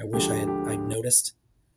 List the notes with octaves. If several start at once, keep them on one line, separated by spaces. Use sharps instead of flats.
D2 D3 F3 G#3 G4
G4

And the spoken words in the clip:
I wish I had I'd noticed.